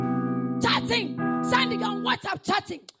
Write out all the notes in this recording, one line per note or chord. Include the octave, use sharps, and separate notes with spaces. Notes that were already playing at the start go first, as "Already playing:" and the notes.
Already playing: C3 F#3 B3 E4 G4
E3 B3 E4 G4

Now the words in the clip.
Chatting. Sending on WhatsApp chatting.